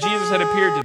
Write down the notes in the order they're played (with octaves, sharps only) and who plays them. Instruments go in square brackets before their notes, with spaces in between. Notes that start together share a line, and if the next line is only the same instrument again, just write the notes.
[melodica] G#4